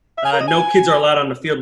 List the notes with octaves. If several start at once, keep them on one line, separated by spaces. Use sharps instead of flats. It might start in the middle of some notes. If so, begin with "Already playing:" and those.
E5
G#5
A#4
D#5
G#5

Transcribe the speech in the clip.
uh, no kids are allowed on the field